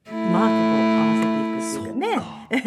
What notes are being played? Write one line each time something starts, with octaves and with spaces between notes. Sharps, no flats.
A3 E4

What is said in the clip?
うまくこう合わせていくっていうかね。